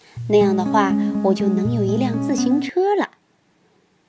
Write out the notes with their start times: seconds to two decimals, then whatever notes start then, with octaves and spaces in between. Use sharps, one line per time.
0.16 A#2
0.41 G#3
0.66 C#4
0.90 G#3
1.15 G#3
1.40 G#3
1.64 A#2
1.89 G#3
2.14 C#4
2.38 B3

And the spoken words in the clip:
那样的话，我就能有一辆自行车了。”